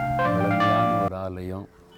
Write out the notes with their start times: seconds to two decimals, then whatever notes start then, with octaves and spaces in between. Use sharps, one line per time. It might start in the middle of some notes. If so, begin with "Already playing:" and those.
Already playing: C2 C3 A3 D4 F5 G5 A5
0.19 C5
0.25 A2 F3 D4 D5
0.41 G5
0.51 F5
0.60 D5